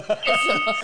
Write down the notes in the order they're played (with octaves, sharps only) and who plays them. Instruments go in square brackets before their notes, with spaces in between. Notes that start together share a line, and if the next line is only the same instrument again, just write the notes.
[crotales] D#6 C#7 E7 F7 G7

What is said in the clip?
为什么？